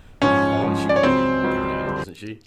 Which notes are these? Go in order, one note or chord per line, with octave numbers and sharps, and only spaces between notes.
G#2 F3 G#3 C#4 C#5
G#2 F3 G#3 C#4
D5
C#5
C#2 C#3 F#3 C4 C5
C#2 C#3 F#3
D3 G3